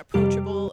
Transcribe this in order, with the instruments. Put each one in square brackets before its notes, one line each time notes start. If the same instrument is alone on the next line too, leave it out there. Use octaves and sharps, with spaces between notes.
[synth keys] F2 C3 G3 G4